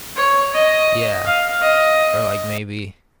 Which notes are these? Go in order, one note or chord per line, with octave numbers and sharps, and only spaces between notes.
C#5
D#5
F5
D#5